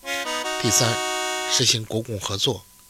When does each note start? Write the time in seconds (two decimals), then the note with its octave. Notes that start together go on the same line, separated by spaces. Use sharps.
0.06 C#4 F4
0.25 B3 D#4
0.44 D#4 F#4
0.63 D#4 F#4